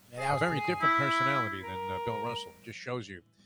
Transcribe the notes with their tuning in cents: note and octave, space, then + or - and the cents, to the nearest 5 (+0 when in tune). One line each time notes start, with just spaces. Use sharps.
G#4 +5
E4 +0
A#4 +10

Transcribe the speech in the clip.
Yeah, a very cool. different personality than uh, Bill Russell. It just shows you